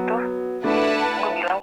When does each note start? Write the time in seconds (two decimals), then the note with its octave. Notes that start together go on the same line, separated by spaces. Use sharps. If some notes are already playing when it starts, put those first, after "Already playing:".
Already playing: F#3 B3
0.64 A3 D4 E4 B4 F#5 A5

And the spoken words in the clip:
itu gue bilang